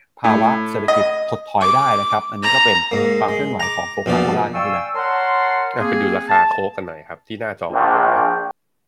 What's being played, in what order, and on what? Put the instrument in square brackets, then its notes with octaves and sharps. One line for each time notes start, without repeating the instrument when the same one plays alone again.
[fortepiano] A2
D#5
[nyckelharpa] D6
A#5
[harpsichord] G#2 A#3
G#3
A#5 D6
A#1 B2 F3 D5
[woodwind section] D5 F5 G5 G#5 C#6 E6
A#4 C#5 F#5 A5 A#5 C6
A#3 C4 G#4
A5
[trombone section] A#1 [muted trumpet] G5